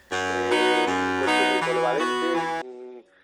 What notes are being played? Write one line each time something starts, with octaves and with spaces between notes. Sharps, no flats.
F#2
F#3 B3 D#4 F#4
F#2
F#3 B3 D#4 F#4
E3
B3 F#4
E3